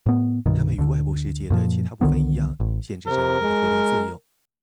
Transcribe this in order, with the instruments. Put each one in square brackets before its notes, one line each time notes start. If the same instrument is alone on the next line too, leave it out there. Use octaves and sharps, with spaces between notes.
[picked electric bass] A2 B3
C2 G2 B2 D#3
D2 D3
F#2 A#2 F3
C2 D3 D#3 B3
A1
[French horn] C3 [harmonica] A#4
[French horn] G#3